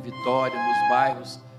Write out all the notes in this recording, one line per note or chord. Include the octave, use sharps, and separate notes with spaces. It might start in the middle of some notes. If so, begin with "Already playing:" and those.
C6
G#5